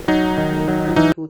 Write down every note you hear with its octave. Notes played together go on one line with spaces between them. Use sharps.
F#3 D#4
D#3
F#3
E3 D#4